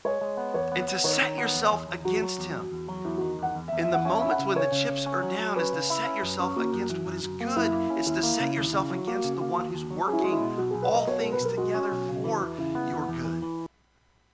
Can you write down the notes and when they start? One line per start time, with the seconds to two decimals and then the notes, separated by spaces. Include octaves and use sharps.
0.05 G#3 C#5
0.21 G#3
0.37 B3
0.54 E2 C#5
0.72 B3
0.88 B3
1.04 D#3 C#5
1.21 D#3
1.38 B3
1.55 E2
1.71 E2
1.89 E2
2.05 F#3 F#4
2.22 F#3
2.39 E2
2.55 E2
2.72 E2
2.89 F#3
3.05 E2 E4
3.18 D#3 F#4
3.39 E2 F#5
3.55 E2
3.68 E5
3.73 E2
3.81 E5
3.88 E2 F#5
4.05 C#4 E5
4.18 E4 E5
4.31 F#5
4.39 C#3 E5
4.56 C#4 C#5
4.72 C#3
4.89 C#3
5.06 C#4
5.23 F#3
5.39 F#3
5.55 C#4 B4
5.73 C#3
5.90 E4
6.06 C#4
6.22 F#2
6.39 C#4
6.56 A#3 F#4
6.73 F#2
6.90 E3
7.06 F#2
7.24 F#2
7.41 A#3
7.56 F#2 E4
7.73 A#3
7.90 C#4
8.06 D#2 E4
8.23 A#3
8.40 C#3
8.57 D#2
8.73 C#3
8.90 F#3
9.07 A#3 F#4
9.24 C#3
9.41 A#3
9.57 D#2
9.74 D#2
9.91 F#3
10.08 C#4 G#4
10.13 E4
10.20 G#3 F#4
10.32 E4
10.41 B2
10.57 B1 F#4
10.71 B1 G#4
10.82 B4
10.92 B1 D#5
11.07 B2 C#5
11.20 B1 A#4
11.32 B4
11.41 B1 A#4
11.57 G#3 F#4
11.74 C#4
11.92 B1
12.08 C#3
12.24 E3
12.41 E2
12.58 C#3 E4
12.75 B3
12.92 E2
13.08 E2
13.25 E3
13.42 E3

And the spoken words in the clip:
And to set yourself against Him in the moments when the chips are down is to set yourself against what is good. It's to set yourself against the one who's working all things together for your good.